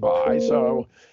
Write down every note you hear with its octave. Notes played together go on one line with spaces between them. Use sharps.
C5
A#3
A#3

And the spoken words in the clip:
by. So